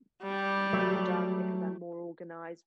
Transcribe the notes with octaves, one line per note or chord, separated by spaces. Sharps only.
G3
F#3 A3